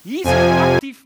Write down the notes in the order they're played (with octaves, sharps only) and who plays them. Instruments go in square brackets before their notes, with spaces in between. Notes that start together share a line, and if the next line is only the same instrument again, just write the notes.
[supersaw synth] F2 C3 F3 G#5